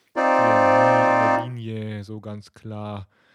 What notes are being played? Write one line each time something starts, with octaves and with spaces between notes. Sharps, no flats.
C4 D#4 F4 C5 D5